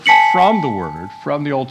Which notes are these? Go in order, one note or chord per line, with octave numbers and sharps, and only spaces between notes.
G#5 A5 B6 C#7 F#7